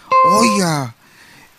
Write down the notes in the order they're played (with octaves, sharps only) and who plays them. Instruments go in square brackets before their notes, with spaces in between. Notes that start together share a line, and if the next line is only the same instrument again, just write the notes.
[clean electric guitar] C5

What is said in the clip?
oiga,